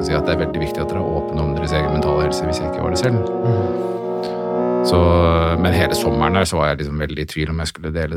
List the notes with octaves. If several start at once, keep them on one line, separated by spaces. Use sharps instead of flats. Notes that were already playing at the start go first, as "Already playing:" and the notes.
Already playing: C#3 F#3
E4
D#4
A#2 G#3
G#4
B2 F#3 F#4
G#4
G#4
F#4
C#4
D#4
C#4
A#2 F#3 B3
C#4
B3
A#3
B3
A#3
B3
A#3
B2 F#3
B3
A#2 G#3
G#3
A#3